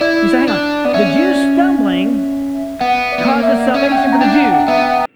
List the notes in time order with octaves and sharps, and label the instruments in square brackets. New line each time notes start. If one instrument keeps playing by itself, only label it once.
[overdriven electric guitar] E4 [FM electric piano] D5
[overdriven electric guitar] D4
[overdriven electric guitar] B3 [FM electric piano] D5
[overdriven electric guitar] C#4 [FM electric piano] E5
[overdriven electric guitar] B3 [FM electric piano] F#5
[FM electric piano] D5
[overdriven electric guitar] B3
A#3
[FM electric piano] E5
[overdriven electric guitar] C#4 [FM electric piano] E5
[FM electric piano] G5
F#5
A#5
[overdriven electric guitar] D4 [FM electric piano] G5
[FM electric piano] F#5
[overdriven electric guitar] B3 [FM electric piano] E5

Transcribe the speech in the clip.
You say, hang on, the Jews stumbling causes salvation for the Jews.